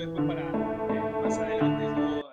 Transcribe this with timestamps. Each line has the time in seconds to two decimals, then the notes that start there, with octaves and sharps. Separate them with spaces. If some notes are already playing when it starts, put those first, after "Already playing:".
Already playing: E3
0.18 D3
0.54 A3
0.89 A3
1.25 A3
1.61 D3
1.96 D4